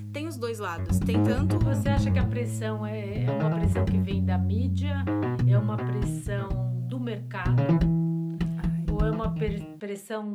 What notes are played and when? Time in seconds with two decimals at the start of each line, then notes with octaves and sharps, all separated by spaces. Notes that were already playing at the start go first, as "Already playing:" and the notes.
Already playing: G#2
0.78 F#2
0.89 F#2
1.01 F#2
1.14 G#2
1.25 A2
1.37 F#2
1.50 G#2
1.61 A2
1.73 G#2
1.85 G#2
1.97 G#2
2.09 F#2
2.21 A2
3.15 B2
3.27 C#3
3.40 D#3
3.51 E3
3.63 F#2
3.72 E2
3.75 F#2
3.87 F#2
4.11 F#2
5.07 G#2
5.22 B2
5.39 B2
5.54 A2
5.78 B2
6.02 D#3
6.26 B2
6.38 A2
6.50 B2
7.45 B2
7.57 C#3
7.69 E3
7.81 E3
8.41 E3
8.64 E3
8.88 D#3
8.99 D#3
9.12 E3
9.24 E3
9.36 D#3
9.47 E3
9.60 D#3